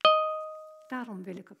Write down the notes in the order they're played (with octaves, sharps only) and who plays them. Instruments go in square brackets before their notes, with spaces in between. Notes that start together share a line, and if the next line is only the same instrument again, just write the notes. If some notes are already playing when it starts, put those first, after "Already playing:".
[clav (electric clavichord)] D#5